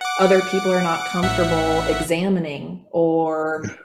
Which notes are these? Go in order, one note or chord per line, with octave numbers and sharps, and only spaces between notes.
F#5 D6
A1 E5 F#5